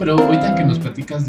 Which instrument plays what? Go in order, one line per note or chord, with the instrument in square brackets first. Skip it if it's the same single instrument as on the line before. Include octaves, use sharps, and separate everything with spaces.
[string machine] E3 [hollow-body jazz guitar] C4 D4 E4 [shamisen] A#4 [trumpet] F5